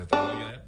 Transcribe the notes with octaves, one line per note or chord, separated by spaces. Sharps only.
D4